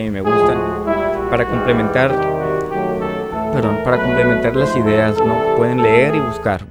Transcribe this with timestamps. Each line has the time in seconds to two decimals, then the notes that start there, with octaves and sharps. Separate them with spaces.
0.24 A2 F3 G#3 G#4
0.55 F#4
0.85 A#2 G3 E4
1.16 F#4
1.47 G#2 E3 G3
2.08 C3 D#3 G3 G4
2.39 F#4
2.69 F#2 D#3 F#3 A3 G4
3.01 A4
3.32 A2 E3 A3 A4
3.62 A#4
3.93 B2 F#3 A3 B4
4.54 G#2 F3 A3 C5
4.85 A4
5.16 C3 E3 G3 A4
5.77 A2 E3 A3 A4
6.08 G#4